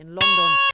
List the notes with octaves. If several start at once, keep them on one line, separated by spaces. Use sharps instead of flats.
C#5